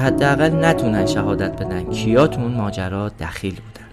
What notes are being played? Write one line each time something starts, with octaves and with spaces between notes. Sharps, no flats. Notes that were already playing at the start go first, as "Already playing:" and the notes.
F#2 D#3 F#3 E4
C#4
F#4
E4
D#4
F#2 D#3 F#3 C#4
D#4
E4
F#4
A2 F#3 A4
E5
F#5
E5